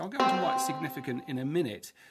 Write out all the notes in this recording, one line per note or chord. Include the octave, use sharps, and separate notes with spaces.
C4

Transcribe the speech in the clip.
I'll go on to why it's significant in a minute.